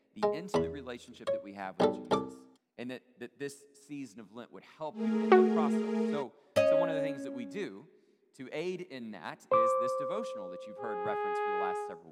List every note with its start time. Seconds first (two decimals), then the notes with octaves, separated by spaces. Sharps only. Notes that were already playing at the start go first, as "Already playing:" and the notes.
0.23 G#3
0.54 E2 B5
1.27 C#5
1.80 B1 G3 A4
2.11 C2 A4 D6
4.92 A3 G#4 A#4
5.32 F#4
6.56 C#4 D#5
9.52 C5 D6
10.79 G#4